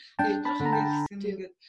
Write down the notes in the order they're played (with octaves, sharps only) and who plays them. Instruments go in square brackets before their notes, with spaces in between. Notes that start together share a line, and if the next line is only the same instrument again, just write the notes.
[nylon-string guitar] D4 [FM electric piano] G5 A5
[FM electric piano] A5 B5
[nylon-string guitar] D3
[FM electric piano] A#5
G5 A5